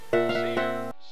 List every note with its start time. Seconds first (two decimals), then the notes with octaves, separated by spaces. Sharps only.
0.13 A#2 E5 F#5
0.29 F5
0.35 E5 F#5
0.57 C4 E5 F#5